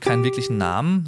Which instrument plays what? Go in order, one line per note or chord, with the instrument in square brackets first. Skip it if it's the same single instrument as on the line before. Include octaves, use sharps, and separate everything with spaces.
[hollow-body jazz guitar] G4